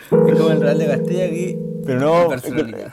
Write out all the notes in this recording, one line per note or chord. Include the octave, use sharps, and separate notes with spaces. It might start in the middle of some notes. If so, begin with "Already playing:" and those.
E3 F#3 A3 G#4 A#4 B4